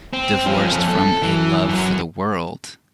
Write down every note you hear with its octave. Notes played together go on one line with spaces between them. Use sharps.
C4
F3 C#4
F2
A4
E3
F#2 F#3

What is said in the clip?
divorced from a love for the world